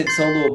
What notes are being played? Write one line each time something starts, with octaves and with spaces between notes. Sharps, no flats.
C6 G6 A6 C7